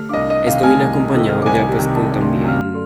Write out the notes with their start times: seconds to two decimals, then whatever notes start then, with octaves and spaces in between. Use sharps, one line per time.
0.13 C2 D#5
0.30 D#5
0.46 C3 D#3 F5
0.63 G#5
0.80 C2
1.12 C3 D#3
1.46 C2 G#5
1.79 C3 D#3
2.12 C2
2.44 C3